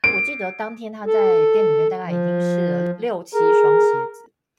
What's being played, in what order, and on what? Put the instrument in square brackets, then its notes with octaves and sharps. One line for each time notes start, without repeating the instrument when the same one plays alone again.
[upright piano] D7
[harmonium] A4
F3
[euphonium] G#4 [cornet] A#4